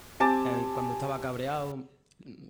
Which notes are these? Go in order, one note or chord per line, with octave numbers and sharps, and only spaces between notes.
C4 G4 G#5 A5 D6 A6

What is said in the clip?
eh, cuando estaba cabreado,